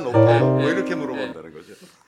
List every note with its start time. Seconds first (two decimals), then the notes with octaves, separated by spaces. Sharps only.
0.14 A2 A#4 D5
0.27 A#2
0.39 C3 C4 D#4